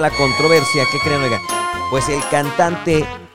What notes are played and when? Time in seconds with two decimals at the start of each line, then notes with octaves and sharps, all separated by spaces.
0.11 C#6 C#7
1.45 C6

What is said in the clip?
la controversia, ¿qué creen, oiga? Pues el cantante